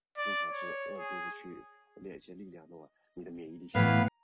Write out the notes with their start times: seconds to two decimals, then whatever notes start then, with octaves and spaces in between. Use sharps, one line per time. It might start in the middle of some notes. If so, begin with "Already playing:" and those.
0.18 D5
0.52 C#5
0.98 G#4
3.75 A2 E3 B3 B4 F5